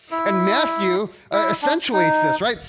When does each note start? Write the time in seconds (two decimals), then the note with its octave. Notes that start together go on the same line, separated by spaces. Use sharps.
0.11 E4
1.33 E4
1.62 D4
1.93 D#4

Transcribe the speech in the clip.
And Matthew uh, accentuates this, right?